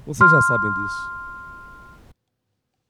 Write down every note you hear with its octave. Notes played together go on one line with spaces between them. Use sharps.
C6 F6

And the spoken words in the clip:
Vocês já sabem disso.